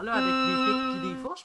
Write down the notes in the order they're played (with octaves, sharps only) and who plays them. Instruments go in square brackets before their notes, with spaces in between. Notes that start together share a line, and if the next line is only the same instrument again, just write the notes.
[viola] C4 [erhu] E6